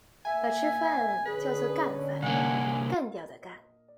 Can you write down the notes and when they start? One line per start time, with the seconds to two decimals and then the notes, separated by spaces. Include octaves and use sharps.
0.25 A#3 E5 G#5
1.26 D3 C#4 G#4 B4
2.23 C2 A#3 F#5 G#5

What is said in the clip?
把吃饭叫做干饭，干掉的干。